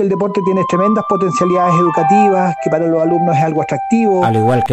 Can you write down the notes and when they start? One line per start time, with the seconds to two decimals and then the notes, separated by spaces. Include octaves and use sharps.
0.12 B5
0.43 C6
0.74 D6
0.96 D6
1.19 D6
1.42 C6
1.66 D6
1.86 A5
1.95 G5
2.26 G5
2.58 E5
3.04 G5
3.49 G5